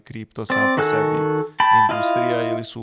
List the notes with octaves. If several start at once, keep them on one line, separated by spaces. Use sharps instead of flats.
C4 D5
D#3 F#4 A4 G#5 F#6
G5 A5 B5
E4 F4 D#5 F5